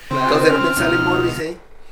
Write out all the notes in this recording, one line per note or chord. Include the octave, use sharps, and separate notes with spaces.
C#3 C4 C6
F4
C#4 F6
C#2 B2 D#4